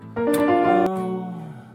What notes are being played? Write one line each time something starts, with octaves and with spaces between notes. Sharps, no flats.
A#3 A#4
D4 D5
D4 D5
F4 F5
F4 F5